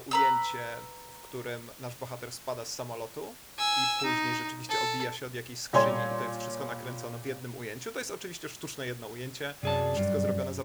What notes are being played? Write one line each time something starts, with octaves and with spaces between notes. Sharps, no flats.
B4 A#5 E6
G#5 E6
D#4
A4
A#2 G3 C#5 G#5 C6 G#6
F#2 C3 G#4 D5 A5
G2